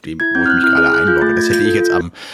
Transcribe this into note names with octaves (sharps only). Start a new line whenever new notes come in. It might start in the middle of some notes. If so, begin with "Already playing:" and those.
E4 G#6
C4 G6
F6
C4 F#6
E4 F6
G#4 F6
G#4 F#6
F4 G6
A3 A6
F4 G#6
F4 G6
A4
F4
G6